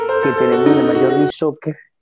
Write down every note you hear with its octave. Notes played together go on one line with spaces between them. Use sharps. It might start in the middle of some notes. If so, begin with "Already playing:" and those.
Already playing: A4 A#4
C5
A4
A4
F#4
D#4
F#4
F#4